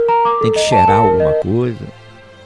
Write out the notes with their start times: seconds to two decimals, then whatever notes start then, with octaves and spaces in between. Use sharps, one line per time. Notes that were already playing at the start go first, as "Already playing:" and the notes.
Already playing: A#4
0.08 A#5
0.25 D6
0.41 A4
0.56 D#5
0.72 A5
0.88 A#4
1.04 A#4
1.20 D#5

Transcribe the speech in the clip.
Tem que cheirar alguma coisa.